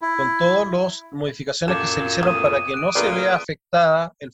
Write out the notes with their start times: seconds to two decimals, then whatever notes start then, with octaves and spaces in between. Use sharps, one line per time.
0.02 E4
1.68 F#2 A#2 A4 D6 E7
2.23 A3 B3 D#6 D#7
2.74 F#6 D7
2.95 A#2 C#3 A3 F4 B4 D5